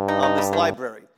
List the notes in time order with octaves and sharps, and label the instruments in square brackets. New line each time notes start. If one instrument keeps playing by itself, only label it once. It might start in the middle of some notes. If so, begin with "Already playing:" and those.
Already playing: [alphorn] G2
[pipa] D#4
D#4
G3
D#3